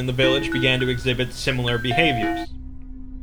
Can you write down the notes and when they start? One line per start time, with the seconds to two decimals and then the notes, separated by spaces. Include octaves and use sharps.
0.23 E4
0.52 F#6
0.80 F#6
1.68 G6
1.91 F5
2.23 E4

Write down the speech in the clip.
in the village began to exhibit similar behaviors.